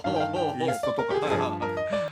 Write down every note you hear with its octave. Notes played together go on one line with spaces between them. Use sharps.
G2 D#3 F5
G5
F5
G5
F5
D5
A#4
G4
G#4
G2 F3 G#4
A#4
D#5
D5